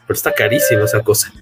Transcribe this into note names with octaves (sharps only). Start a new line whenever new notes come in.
D5
D5
C5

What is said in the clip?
Pero está carísimo esa cosa.